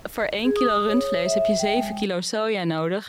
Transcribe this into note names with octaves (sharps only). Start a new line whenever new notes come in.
G#4
D#6
C#5
E5
G5
G#3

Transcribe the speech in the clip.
voor 1 kilo rundvlees heb je 7 kilo soja nodig.